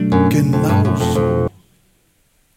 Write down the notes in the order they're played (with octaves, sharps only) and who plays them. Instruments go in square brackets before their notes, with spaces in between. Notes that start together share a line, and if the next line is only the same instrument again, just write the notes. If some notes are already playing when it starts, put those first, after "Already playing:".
Already playing: [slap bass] B2 F#3 A3 D4
[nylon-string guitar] F#2
F2
G2
F#2
F2
F2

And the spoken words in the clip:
genau so,